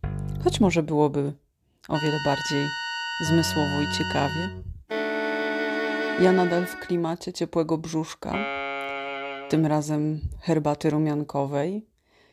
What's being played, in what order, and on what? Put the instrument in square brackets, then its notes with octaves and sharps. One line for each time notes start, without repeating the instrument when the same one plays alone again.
[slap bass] G1
[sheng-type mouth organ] A#5 F#6
[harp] F#2
[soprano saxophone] A3 [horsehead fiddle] D4 D#4 [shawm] F#4
[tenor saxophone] C#3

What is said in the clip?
Choć może byłoby o wiele bardziej zmysłowo i ciekawie. Ja nadal w klimacie ciepłego brzuszka, tym razem herbaty rumiankowej